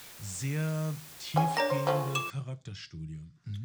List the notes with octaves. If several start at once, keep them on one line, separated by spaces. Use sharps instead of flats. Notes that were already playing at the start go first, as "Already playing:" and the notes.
C#4 G#4 G#5
A#3 D4 C#5 A#5 A#6
C5
F3 A3 G#4
D6 E7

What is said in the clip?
sehr tiefgehende Charakterstudie.